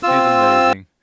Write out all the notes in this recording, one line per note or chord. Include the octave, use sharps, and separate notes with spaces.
C4 F4 E6